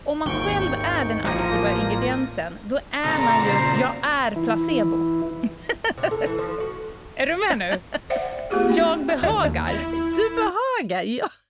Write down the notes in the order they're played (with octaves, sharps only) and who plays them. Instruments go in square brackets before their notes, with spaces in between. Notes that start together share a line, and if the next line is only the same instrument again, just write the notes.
[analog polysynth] G#1 D#2 G5 C#6
A1 F3 A#3 A#6 D#7
[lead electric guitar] G#2 C3 [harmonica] A4 [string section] D5 A#5
[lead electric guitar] A#2 C#3 [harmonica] C5
[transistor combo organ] E3 E4
[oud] C3
A4
E3
F3
F#4
[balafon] C5 D5 E5 F#5 G5
A3 B3 F4 G4 G#4
D4 G5
[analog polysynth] D#2
E4